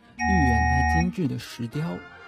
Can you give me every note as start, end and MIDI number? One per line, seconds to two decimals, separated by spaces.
0.20 1.00 39
0.20 1.00 78
0.20 1.00 80
0.20 1.00 94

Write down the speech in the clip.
豫园它精致的石雕，